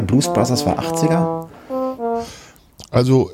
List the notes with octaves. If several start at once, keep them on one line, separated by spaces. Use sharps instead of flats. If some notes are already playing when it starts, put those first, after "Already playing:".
F3
D3
E3
C4
A#3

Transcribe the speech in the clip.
Blues Brothers war 80er. Also